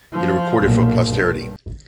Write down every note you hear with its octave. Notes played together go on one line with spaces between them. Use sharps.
F3
B1 A#2
G2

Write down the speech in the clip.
you know, record it for posterity.